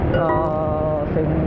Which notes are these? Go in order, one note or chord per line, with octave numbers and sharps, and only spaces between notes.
C5
F4